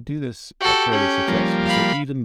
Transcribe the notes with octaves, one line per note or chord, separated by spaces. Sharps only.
F#4 G4 A4
C#4
F3 G3 A#3
F5 B5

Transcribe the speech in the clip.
do this uh, fairly successfully. So even